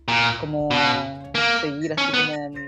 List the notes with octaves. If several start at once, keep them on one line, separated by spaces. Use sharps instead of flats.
A#2
B2
A#3
C#4
B3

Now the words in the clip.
como seguir así como